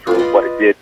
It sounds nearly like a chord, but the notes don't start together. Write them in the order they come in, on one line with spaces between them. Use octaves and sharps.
F4 B4 D5 D#5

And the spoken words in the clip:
for what it did